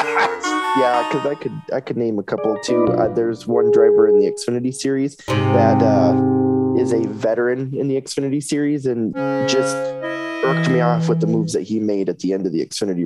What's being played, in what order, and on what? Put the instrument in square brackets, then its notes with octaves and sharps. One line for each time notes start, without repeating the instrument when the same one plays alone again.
[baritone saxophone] D3 [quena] A#4
[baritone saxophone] F2
[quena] D#4 [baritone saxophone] F#4
[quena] A5
[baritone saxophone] D#4
[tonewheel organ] G#4 D5
A#5
B3 D#4 B4 D5
B2 F#3 D4 F4
[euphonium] G#4
[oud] G#2 C3
[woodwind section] C#3 C#4 [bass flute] C5
[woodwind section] E4 D#5
[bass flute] E3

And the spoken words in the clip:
yeah, because I could I could name a couple too. Uh, there's one driver in the Xfinity series that uh, is a veteran in the Xfinity series and just irked me off with the moves that he made at the end of the Xfinity